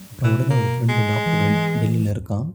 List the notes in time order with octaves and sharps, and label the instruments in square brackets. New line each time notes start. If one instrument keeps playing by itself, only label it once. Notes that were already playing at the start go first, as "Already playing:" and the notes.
[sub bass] B2 [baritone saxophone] E3
[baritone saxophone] A#3
G#3
[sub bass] E3